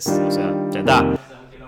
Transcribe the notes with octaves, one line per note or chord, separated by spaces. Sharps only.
D#3 G3 D4 F4
F2 C3 D#3 G3 A#3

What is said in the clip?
se- o sea, ya está.